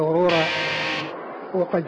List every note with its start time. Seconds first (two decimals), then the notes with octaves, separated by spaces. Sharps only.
0.30 D#3 C4